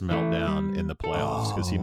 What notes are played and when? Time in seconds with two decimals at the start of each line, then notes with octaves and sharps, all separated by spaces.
0.11 E3 A3
0.48 G3
1.04 A4